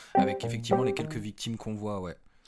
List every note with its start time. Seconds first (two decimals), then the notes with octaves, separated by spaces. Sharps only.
0.15 G3 C4 G4
0.43 A#2
0.71 G3 C4 G4
0.99 D#3